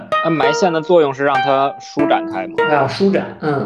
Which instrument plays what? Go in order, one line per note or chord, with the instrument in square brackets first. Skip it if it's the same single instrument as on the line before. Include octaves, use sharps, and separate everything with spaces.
[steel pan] D#5
A#4
G5
E4
A#4